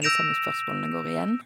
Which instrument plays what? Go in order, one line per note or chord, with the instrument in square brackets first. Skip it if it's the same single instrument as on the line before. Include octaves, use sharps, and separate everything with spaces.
[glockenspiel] E6 G6 A#6 D7 E7 F7